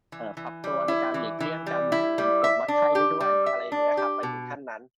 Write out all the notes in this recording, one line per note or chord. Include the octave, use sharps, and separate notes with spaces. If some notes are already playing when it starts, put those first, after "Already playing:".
E3
E3
G3
E4
E3
E3
G3
E4
G3
E5
D4
G4
G3
E5
D4
G4
B2